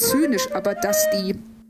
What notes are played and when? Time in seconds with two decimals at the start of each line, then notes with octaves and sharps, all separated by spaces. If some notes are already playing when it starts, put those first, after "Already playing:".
0.01 A#4
0.08 C5
0.21 D5
0.35 C5
0.50 D5
0.63 D#5
0.75 F5
0.86 D#5